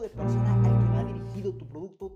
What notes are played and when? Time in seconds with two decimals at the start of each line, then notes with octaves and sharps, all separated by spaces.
0.16 A#1 A#2 G3